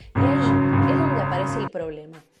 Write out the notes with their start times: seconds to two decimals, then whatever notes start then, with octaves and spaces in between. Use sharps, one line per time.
0.15 G#1 F#2 C#3 F#3
0.44 G#1 F#2 C#3 F#3
0.72 G#1 F#2 C#3 F#3